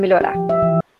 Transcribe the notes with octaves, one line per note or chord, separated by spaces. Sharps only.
G4
F3
E5
E3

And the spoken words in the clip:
melhorar.